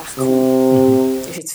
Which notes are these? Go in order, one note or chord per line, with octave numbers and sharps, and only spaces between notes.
C3